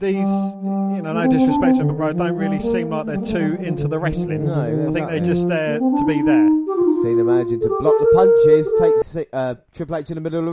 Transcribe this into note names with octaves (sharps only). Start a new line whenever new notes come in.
G3
G3
A3
C4
C4
D4
C4
D3
D#3
F3
G3
A3
A#3
A3
A3
G3
A#3
A3
G3
F3
G3
F3
D3
D#3
F3
D#3
D3
D3
D#3
F3
A#3
C4
D4
D#4
D4
D#4
G4
F4
D#4
F4
A4
G4
A4
A#4
A#4
G4
A4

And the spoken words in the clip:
These, you know, no disrespect to them, but they don't really seem like they're too into the wrestling. No, I think they're just there to be there. Cena managing to block the punches, takes uh, Triple H in the middle of the